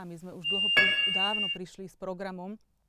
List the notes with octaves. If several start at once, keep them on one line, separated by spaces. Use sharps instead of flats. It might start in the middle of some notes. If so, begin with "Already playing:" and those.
F7
G#6 C#7 E7